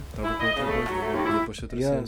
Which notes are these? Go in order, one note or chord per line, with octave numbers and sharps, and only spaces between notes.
E4
D#5
C#3
A3
F#3
A3
D#2
E4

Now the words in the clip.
Estava com outra coisa, eu tinha posto outra Yeah, cena.